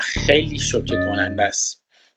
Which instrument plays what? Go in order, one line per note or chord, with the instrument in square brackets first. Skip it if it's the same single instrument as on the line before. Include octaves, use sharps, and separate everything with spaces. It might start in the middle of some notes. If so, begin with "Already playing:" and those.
[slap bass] D1 G2 A#2
[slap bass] F#2 [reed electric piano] C#4 D#5 A6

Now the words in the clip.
خیلی شوکه کننده است.